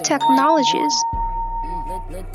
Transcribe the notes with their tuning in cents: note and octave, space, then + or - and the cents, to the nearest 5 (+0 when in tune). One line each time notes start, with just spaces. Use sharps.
A#5 -25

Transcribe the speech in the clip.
technologies. Let, let